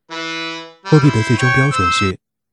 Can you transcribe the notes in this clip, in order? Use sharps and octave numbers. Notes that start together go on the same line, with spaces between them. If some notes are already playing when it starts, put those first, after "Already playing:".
E3 B4
G3
E4 C5
C#5 G5
C5 E6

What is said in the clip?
货币的最终标准是，